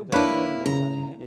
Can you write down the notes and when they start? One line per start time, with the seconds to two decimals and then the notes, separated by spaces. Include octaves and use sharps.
0.12 A#3 D4 E4 B4 C#5
0.66 C#3 A#5